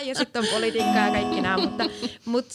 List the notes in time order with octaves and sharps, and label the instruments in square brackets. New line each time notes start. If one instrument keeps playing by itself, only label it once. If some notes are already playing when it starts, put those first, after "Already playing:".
[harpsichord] G#2 B3 E4 A5 C#6